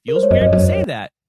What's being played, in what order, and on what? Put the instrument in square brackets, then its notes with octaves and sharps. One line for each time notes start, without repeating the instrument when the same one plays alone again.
[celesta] A#4
C5
C#5
[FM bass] F#2 [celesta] D#5
[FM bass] F#2 [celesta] D#5
[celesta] C#5
[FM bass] F#2